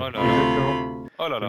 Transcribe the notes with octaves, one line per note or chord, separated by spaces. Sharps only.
D2 C3 A3 F4 B5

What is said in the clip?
Oh là là. Exactement. Oh là là.